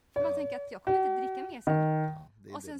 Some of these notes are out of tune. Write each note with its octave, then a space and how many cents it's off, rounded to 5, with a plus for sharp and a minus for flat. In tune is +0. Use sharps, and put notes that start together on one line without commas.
C#5 +45
F#4 +45
D#3 +0